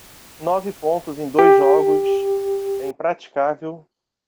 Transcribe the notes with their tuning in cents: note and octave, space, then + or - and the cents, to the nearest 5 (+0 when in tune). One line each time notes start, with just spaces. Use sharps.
G4 +10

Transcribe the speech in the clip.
Nove pontos em dois jogos. É impraticável.